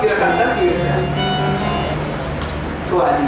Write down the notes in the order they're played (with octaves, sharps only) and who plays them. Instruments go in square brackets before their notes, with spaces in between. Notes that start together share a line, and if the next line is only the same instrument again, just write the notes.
[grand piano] F3
[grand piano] E3 [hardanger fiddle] F5
[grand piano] F#3
[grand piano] F3 [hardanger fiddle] F5
[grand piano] F#3
[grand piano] G3 [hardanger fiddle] F#5
[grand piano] G3
[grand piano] G#3 [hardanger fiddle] F5